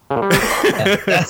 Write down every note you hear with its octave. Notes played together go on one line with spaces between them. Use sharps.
C#3
A#2
G3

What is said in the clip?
That's,